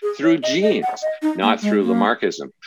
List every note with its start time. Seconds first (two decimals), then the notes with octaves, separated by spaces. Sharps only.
0.02 G#4
0.23 C#5
0.43 D#5
0.63 D#5
0.83 F#5
1.02 D#5
1.22 D#4
1.42 A#3
1.62 G#3
1.82 A#3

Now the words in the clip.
through genes, not through Lamarckism.